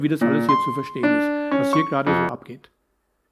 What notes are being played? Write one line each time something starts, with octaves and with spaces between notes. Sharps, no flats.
A#2
C6
D4
C#4
C#6
F2